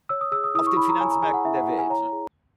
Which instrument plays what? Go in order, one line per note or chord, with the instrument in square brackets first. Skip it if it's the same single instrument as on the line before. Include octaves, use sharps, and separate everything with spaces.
[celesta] C#5 E6
D#6
G#4 E6
D#6
E4 D#6
C#6
E4 B5
A#5
C#5 G#5
A#5
G#4 G#5
F#5
E4 E5
F#5
E4 F#5
G#5
C#5 A#5
G#4